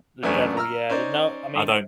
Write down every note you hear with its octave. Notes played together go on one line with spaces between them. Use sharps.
A1 F#2 A3 B3 D4 G#5
A#5 E6 F6
C#4 D#4 C5 D5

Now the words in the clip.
the Yeah. devil. Yeah, no, I mean, I don't.